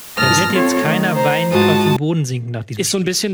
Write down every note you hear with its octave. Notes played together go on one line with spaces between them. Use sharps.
G2 A#2 A5 D#6 F6 A#6
C4 F4 A4 C#5
D#3 A3
C5 A#5
G#2 F4 F#4 A5 D#6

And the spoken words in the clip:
da wird jetzt keiner weinend auf den Boden sinken nach diesem Ist so ein bisschen